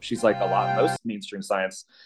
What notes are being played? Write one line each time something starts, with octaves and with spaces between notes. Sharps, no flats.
C3 G3 F4 C5 G5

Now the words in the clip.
She's like, a lot, most mainstream science,